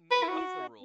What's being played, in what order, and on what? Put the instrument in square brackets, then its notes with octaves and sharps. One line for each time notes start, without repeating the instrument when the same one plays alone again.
[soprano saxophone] B4
E4
F#4